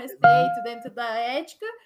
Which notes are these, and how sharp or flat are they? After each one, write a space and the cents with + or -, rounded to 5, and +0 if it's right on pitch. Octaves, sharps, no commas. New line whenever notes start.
F5 +10